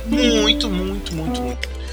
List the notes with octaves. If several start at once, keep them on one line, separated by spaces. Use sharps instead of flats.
D4
B3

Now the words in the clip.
Muito, muito, muito, muito.